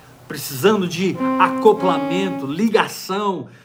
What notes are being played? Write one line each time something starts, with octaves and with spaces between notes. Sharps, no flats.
C4
C#4